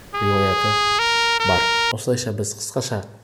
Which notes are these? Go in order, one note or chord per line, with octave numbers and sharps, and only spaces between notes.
G#4
A#4
A#4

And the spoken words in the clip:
риуаяты бар осылайша біз қысқаша